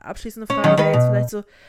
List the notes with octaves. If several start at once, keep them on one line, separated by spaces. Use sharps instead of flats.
C#4
D#3 F#3 C#4
D#3 B4
B2